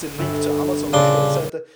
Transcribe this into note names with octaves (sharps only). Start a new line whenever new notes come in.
G1 E5
A#2 C#3 D4 D5 C6